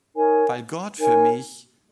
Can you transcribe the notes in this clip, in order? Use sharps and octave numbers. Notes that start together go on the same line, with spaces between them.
D#4 A#4 C#5 G#5
D#4 A#4 C#5 G#5